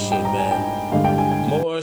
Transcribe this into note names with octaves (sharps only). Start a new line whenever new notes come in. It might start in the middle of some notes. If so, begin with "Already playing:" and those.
Already playing: G#2 G3 D4 D#5 G5
G5
A#5
G#5
G5
G2 D3 G#3 D4 F5
G5
G#5
G#5